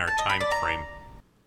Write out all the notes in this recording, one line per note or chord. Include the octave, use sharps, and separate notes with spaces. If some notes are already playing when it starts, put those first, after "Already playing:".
A5
D#5
B5
D5
A#5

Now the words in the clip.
our time frame.